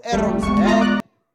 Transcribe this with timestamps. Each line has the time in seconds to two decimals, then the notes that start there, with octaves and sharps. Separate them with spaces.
0.12 E3 G3 A3 C4
0.43 G#3 B3 C#6
0.64 F4 D#5 A#5
0.80 D5 F#6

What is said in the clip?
Aaron's head.